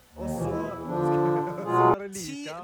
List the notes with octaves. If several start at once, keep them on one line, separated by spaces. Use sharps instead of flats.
D#2
B2 E3 F3
E4
E2
D3 F3 D4
B2 F#3 G#3 F4 G#4